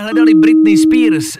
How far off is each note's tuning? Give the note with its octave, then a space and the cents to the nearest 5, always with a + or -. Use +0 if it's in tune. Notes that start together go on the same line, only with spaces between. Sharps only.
D#4 +20